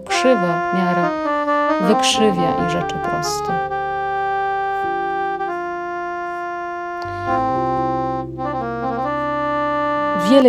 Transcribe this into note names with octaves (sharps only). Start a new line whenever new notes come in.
G4
F4
D#4
D4
D4
D#4
A#3
C4
C4
C4
F4
G4
F4
G#4
G4
G4
G4
F4
C4
C4
D4
C4
A#3
C4
A#3
C4
D4